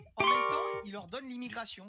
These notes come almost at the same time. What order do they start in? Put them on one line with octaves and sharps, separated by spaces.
G4 C6 C#6 D5 A#4